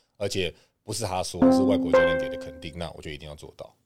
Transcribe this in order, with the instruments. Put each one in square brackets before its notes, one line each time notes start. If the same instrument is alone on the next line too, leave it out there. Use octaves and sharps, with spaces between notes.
[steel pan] C4
C5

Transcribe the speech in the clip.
而且不是他说，是外国教练给的肯定，那我就一定要做到。